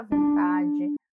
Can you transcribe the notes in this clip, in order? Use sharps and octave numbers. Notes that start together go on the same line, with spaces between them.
D4